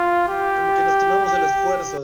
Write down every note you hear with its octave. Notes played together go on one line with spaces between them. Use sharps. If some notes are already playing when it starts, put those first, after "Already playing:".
Already playing: F4
G4
G4